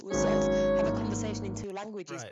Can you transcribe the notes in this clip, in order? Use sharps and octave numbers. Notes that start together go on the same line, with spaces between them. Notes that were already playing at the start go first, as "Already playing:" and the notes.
G#1 G#2 F#3 C#4 G#4 C#5
G#2 E3 A#3